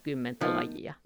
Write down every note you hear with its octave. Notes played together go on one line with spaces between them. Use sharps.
F3 B3 D#4 A#4 D#5